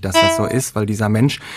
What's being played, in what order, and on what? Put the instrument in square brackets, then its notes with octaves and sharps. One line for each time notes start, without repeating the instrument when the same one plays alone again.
[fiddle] E4